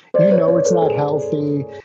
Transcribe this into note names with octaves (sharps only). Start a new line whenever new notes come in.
C5 D5
B4 C#5
B4 C#5
A4 B4
G#4 A#4